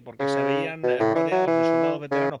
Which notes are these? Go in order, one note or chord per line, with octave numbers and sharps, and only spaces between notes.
C#3
B2
A2
E3
F#3
E3
C#3